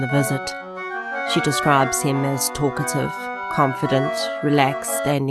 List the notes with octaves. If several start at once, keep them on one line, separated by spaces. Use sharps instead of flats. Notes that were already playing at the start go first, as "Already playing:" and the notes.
Already playing: F#5
A3
F#3
C#4
F#3
F#4 F#5
G5
A#3
G5
C#4 F#5
A#3 F5
F#5
F#4
D5
A#3 D#5
E5
F#4 F5
B3
D4
B3
F#4
B3
G5
E4 F#5
G3
B3
G3
E4
G3
F#4 E5
A#3
C#4
A#3
F#4
A#3
C#4 E5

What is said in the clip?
the visit. She describes him as talkative, confident, relaxed, and